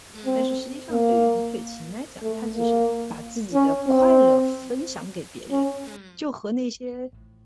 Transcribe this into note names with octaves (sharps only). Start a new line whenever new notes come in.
C4
A#3
A3
A#3
C#4
C4
C#4